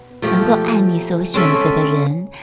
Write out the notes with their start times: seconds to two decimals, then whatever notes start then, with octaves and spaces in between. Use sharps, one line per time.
0.22 F3 A3 G4
1.34 C4 C#4 A4 E5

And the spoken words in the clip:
能够爱你所选择的人，